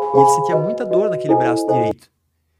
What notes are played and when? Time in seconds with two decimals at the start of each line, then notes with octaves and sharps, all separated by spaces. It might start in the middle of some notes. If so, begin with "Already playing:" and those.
Already playing: G#4 C5 F5 G#5 B5
0.14 G#4 C5 F5 G#5 B5
0.52 F#4 B4 D#5
0.91 F#4 B4 D#5
1.29 E4 A4 C5 D#5 G#5
1.68 E4 A4 C5 D#5 G#5